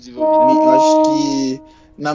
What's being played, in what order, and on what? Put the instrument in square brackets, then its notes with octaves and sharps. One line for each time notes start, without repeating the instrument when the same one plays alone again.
[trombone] D#4
D#4